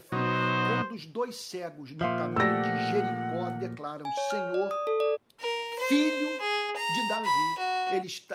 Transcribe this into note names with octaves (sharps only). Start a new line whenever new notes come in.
B2 F#3 D#4 C5
A#2 F3 E5 F5 C6
A3 G4 D5 F#5 E6 A#6
G#5
C#5
F6
D5
D#6
A4
D5
A#4
C5
G#4
A#5
B5
F#4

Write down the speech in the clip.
fim. Quando os dois cegos no caminho de Jericó declaram: Senhor, filho de Davi, eles,